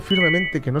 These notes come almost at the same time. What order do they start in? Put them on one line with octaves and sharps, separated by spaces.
F#7 C#7 B6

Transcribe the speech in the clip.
firmemente que no